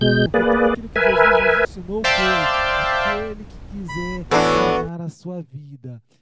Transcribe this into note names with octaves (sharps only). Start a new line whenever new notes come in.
B2 G#3 G6
A#3 G#4 B4 D5
A#4 B4 E5 G#5
C5 D5 E5 F5 G5 A5
B5
A2 E3 B3 D4 F#4